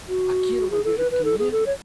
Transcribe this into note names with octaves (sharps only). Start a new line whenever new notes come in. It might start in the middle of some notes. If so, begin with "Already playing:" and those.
F#4
G#4
A4
B4
B4
A4
G#4
A4
C#5